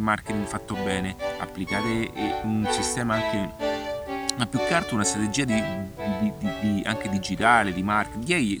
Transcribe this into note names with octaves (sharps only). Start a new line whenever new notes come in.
C#4 E4 G4 A4
B3 D4 G4 B4
B3 D4 G4 D5
B3 D4 A4 C#6
D4 F#4 A4 G5
B3 F#4 A4 G5
A3 E4 A4 E5
A3 D4 G4 D5
C#4 G4
D4 F#4 A4 D5
C#4 F#4 A4
C#4 E4 G4 E5
B3 E4 A4
C#4 G4 E5
D4 F#4 A4 C#5
D4 F#4 A4 D5
D4 A4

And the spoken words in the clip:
marketing fatto bene, applicate eh, un sistema anche ma più che altro una strategia di, di, di, anche digitale, di marketing. Ieri